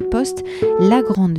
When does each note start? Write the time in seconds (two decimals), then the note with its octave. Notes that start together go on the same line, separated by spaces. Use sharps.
0.01 F#4
0.62 A4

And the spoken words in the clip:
de poste la grande